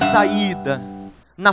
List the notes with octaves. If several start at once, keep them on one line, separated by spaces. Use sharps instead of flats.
G2 E5 F#5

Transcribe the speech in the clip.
saída, na